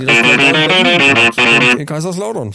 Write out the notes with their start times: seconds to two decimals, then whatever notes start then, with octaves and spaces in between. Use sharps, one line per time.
0.09 A#2
0.23 B2
0.39 C#3
0.54 D#3
0.70 F#3
0.85 F3
1.00 C#3
1.16 A#2
1.38 B2
1.46 A#2
1.61 B2